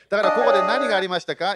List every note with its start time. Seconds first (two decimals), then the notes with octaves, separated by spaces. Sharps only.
0.23 D4 D#5 F5 G#5
0.41 G#4 C#5 E5 G5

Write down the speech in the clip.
だからここで何がありましたか？